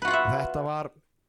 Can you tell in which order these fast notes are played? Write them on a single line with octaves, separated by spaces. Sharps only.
B4 F#4 F4 F#5 E5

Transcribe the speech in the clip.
þetta var